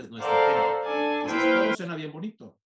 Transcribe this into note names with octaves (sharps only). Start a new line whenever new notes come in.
A4 A#4 C5 D5 F5 F#5
D4 A4 D5 G#5 A5
A#3 E4 B4 C5 G5 F6